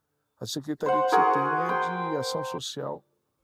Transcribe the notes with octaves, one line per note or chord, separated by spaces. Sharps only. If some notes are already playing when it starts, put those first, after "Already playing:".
C5 F#5
F#4 G#4 A#4
G5 C6